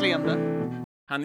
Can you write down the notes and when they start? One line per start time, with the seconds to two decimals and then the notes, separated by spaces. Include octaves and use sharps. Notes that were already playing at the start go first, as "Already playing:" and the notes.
Already playing: C3 C4 D4
0.24 E3 A3
0.59 B2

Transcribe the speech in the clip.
leende. han